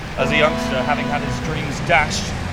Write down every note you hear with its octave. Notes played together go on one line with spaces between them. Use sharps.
A3 B3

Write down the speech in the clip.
as a youngster, having had his dreams dashed,